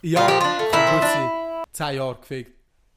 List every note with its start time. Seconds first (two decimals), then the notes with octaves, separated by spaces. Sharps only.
0.16 A#2 F4
0.28 F3 G4
0.41 D4 F4
0.59 A3
0.73 A#2 E4
0.87 F3
1.02 D4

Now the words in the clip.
Ja, kann gut sein. Zehn Jahre gefegt.